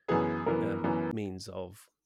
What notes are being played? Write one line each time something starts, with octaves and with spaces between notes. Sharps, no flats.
F#2 E3 B3 G#4
F#2 E3 B3 A#4
F#2 E3 B3